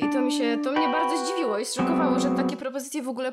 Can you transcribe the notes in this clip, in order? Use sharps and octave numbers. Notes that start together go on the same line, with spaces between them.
D4
F#4 B4 G5 B5
F#3 G#3 B3 C4